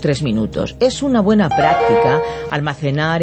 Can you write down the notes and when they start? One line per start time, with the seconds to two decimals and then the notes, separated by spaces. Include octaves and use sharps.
1.51 G5
1.61 F5
1.70 C#5
1.80 A#4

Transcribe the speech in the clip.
tres minutos. Es una buena práctica almacenar